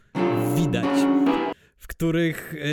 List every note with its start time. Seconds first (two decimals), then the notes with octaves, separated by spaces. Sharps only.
0.15 C3 F#3 D4 F4 A4
0.83 C#4 D4 F#4 G#4
1.26 B3 E4 G4 G#4 A#4 B4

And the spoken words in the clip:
widać. W których